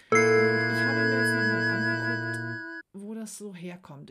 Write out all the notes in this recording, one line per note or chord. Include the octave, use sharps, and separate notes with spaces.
A#2 A#3 E4 A4 F#6 G#6 C7